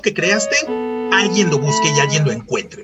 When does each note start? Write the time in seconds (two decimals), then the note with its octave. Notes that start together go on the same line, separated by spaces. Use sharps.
0.20 C#5 D#5
0.66 B3 A4
1.67 A3 B5
2.06 G#3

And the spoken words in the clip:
que creaste, alguien lo busque y alguien lo encuentre.